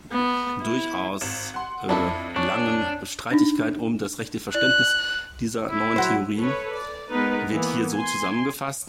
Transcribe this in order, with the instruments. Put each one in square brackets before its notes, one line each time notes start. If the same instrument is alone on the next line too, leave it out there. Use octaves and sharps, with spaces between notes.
[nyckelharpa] B3
E4
[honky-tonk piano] G#1 E7
F#5 C6
[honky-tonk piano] F2 [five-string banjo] D4 E4 A4
[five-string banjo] C#4 [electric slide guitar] D4
[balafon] D4 D#4
[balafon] E4 D5 [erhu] F#6
[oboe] E4
[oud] F#3 F#4 C5
[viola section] A4 B4 C#5
D5
G#3 B3 D#4 A#4 B4
E3 A#3 B3
G#5 C6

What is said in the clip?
durchaus äh, langen Streitigkeit um das rechte Verständnis dieser neuen Theorie wird hier so zusammengefasst.